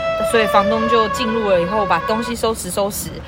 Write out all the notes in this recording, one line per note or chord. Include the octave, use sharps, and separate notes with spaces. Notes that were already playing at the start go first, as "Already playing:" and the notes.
Already playing: E5
D5
C#5
B4
C#5
B4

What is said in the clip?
所以房东就进入了以后，把东西收拾收拾，